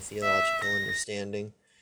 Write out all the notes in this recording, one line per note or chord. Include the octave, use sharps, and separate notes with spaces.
E5
A#6